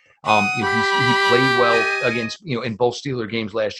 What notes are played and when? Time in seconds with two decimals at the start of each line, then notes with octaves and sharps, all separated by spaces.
0.25 F#5 D#6
0.63 G4 B5
1.70 D#5 G#5